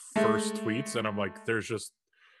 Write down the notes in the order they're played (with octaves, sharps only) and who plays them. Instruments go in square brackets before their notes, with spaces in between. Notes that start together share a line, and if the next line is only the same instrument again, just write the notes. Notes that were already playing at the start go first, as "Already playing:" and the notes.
[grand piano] G#3 A3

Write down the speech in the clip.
first tweets, and I'm like, there's just